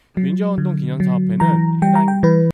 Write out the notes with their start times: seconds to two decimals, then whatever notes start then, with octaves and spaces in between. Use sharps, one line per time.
0.17 F#3
0.58 D3
1.00 F#3
1.40 E3 A#5
1.82 G3 G5
1.95 A#5
2.08 G5
2.23 E3 B4